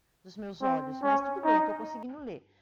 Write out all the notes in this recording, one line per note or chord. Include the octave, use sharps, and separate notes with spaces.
C4
C#4
D#4